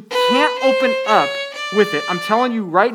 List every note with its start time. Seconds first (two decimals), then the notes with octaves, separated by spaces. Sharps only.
0.10 B4
0.59 C5
1.06 C#5
1.53 D5